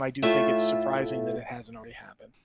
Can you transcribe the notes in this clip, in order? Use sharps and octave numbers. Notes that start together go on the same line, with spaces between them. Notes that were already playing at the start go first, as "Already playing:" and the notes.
A2 A3 F4 E5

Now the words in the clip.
I do think it's surprising that it hasn't already happened.